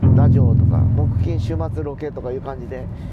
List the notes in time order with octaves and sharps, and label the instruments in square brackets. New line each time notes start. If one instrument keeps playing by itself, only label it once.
[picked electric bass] F#1 F2 A2 C3